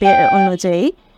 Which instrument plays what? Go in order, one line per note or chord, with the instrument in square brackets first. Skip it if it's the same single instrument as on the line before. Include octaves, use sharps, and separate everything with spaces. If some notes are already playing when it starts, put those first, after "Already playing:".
[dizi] G5